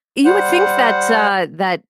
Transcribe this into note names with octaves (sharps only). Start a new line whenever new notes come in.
G3 C5 F#5